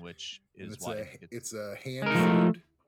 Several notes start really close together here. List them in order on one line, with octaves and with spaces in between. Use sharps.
G#3 A#4 D#4 F3 A3